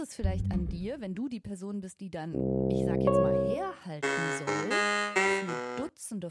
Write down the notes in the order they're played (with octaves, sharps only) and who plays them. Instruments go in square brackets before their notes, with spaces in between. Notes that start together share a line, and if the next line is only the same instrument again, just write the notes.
[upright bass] F2
G2
C#2
C3
[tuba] C2
[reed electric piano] C#5
[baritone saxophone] C#3
G#2
G#3
G3
B2